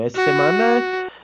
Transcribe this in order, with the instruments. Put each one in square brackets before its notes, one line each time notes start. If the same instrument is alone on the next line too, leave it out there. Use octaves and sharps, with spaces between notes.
[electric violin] F#4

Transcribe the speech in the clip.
essa semana